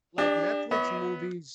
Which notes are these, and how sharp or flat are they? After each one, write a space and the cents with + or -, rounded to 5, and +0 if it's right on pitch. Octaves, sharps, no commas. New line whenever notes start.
D4 +0 G4 +40 D#5 -35
B3 +0 C#5 +10 E5 -45